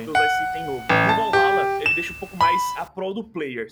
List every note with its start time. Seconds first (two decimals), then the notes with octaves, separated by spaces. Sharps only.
0.15 F#5
0.90 A1
1.09 A5
1.33 G4
1.86 E7
2.41 B5